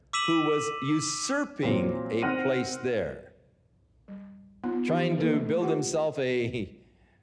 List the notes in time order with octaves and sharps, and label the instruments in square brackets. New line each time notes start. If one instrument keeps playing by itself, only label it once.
[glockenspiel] D6 E6 B6 D#7 E7 F#7
[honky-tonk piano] A#2 E3 F#3 C4
D#3 C4 F#5 F6 A#6 D#7
[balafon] G3
B3 D#4 F4
E3 D#4 G4
A#3 A4 B4
A3
F4 G4 F#5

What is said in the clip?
who was usurping a place there, trying to build himself a